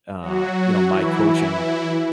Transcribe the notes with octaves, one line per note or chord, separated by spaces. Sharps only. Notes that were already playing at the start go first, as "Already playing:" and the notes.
F#3 F#4
E3 E4
E3 E4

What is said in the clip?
Uh, you know, my coaching